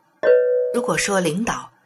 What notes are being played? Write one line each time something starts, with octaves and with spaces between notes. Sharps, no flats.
B4 C#5 D#5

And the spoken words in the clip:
如果说领导